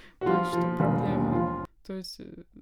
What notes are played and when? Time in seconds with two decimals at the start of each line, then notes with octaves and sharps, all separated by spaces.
0.21 F#4
0.26 F3 F4
0.53 F3
0.80 E1
1.06 D#2
1.32 F3 F4